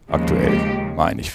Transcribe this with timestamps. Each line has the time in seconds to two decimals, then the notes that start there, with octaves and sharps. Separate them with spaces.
0.10 D#2 C#3 F3 G#3
0.47 G4